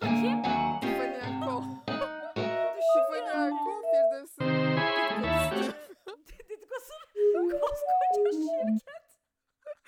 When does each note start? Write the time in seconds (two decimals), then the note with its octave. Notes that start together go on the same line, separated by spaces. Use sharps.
0.01 E2 D3 A#3 A4 G#5
0.44 D#2 D3 F#3 E4 F#5 G#5
0.82 C#4 F4 G4 D#5
1.21 G#2 C3
1.88 D#4 F#5
2.36 F#4 A#4 D#5 E5
2.76 E5
2.89 D#6
3.02 C#5
3.16 F5
3.33 D4
3.51 A5
3.66 A#4
3.83 E5
4.40 C3 D#3 C5
4.77 E4 G#4 C#5 G#5 B5 C6
5.10 G#3 A3
5.23 D#2 E4 C#5 E5 A5 B5
5.51 A3 F#4 G4 C#5
7.16 G#4
7.34 F4
7.52 D5
7.66 D5
7.86 F#5
8.12 G#4
8.31 D#4
8.47 E5
8.62 A3